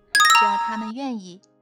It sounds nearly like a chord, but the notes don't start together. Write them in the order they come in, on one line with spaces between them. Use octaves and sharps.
G#6 D#6 A#6 E6 A#5